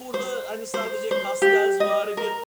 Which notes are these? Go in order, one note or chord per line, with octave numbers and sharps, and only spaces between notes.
C5
C5
C5
G4
D#5
A#4